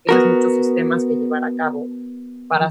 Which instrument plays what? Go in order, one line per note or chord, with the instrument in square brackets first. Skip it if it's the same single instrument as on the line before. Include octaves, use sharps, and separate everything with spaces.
[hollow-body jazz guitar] B3 F#4 A#4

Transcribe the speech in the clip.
tienes muchos sistemas que llevar a cabo para